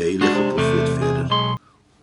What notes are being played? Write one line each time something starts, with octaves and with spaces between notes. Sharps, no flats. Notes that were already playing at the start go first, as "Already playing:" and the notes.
G#3 D4 F#4
C3
E2 C3 A3
G#4
B1 G#3 C6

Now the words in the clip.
heilige profeet verder.